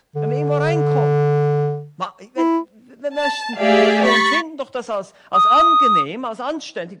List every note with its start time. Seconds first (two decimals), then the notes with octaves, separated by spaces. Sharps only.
0.15 D3
2.38 E4
3.15 A5
3.59 A3 G4 G#4 D5 E5 F5
4.07 B5 C#6 A6 B6
5.34 D#6